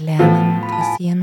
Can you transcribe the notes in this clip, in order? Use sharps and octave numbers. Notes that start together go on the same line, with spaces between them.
A2 F3 B3 F4 A4 A5
B5
A5
G#5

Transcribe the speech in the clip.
lernen, passieren